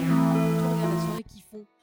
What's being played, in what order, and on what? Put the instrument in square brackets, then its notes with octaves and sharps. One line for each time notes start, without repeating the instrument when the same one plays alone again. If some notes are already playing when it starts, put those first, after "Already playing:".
Already playing: [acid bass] E3 [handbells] C4
[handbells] A3
A4
A3
F4